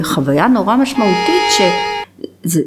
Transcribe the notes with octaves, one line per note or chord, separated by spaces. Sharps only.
G#4 A#4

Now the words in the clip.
חוויה נורא משמעותית, ש, זה